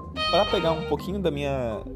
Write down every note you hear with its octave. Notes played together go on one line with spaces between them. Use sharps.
D#5
A#4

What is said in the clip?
para pegar um pouquinho da minha.